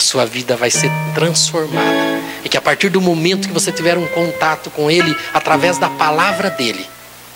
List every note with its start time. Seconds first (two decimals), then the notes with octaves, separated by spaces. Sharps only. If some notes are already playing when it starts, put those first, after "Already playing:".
0.74 D#3 D#4 D5
1.07 D#5
1.72 E3 A3 C#4 G#6
3.30 G3
3.68 B4
4.01 C5
4.99 E6 G#6 C#7 F7 F#7
5.52 C#3 A#5
6.28 E5 A#6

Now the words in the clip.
sua vida vai ser transformada. E que a partir do momento que você tiver um contato com Ele, através da palavra dele,